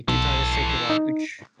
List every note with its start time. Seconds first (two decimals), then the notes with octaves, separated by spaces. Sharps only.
0.08 B1 E3 A4
0.90 D#4